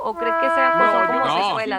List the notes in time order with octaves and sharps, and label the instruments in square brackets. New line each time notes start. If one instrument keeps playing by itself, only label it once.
[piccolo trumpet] E4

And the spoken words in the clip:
o creen que sean cosas No, yo como secuelas?